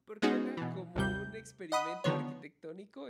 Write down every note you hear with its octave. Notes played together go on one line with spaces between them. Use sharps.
G#3 B3 C#4 D#4 F#4 G#4
B2 E3
G#1 D#2 C3 G3 G6
D#5 F#5 B5 D#6
D3 D#3 F3 B3 C#5